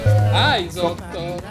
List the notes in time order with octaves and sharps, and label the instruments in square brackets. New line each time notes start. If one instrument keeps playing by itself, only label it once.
[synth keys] G#2